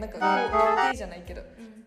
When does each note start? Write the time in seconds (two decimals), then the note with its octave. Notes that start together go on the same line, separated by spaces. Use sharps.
0.21 G3 D#4 F#5
0.36 G#5
0.52 A3 G#4
0.65 G#4 A4
0.77 G4 F#5 A#5